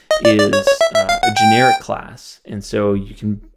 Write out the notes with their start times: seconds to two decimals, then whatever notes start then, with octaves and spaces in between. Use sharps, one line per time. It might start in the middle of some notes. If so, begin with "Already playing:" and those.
0.11 D#5
0.25 D5
0.39 D5
0.53 C#5
0.67 C#5
0.81 E5
0.95 E5
1.09 F5
1.23 F#5
1.37 G5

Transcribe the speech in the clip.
is uh, a generic class, and so you can